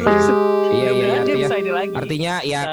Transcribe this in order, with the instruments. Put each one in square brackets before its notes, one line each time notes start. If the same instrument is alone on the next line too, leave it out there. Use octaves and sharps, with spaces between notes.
[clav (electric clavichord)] G#3 [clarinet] G4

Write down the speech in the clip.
terus. Iya iya iya, dia artinya bisa ini lagi. artinya ya Bisa.